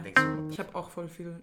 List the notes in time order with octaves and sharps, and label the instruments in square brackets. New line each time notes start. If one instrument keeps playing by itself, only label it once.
[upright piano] D#3 [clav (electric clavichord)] C4